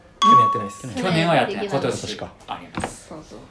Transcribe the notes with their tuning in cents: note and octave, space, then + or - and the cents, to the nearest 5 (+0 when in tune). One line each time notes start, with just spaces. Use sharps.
C#6 +15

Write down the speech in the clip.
去年やってないです。去年。去年はやってない。今去年かありますそうそう。